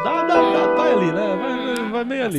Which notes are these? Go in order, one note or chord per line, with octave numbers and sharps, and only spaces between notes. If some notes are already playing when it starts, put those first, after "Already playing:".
Already playing: B4 D5
E4
B3 G4 B4
D4
B3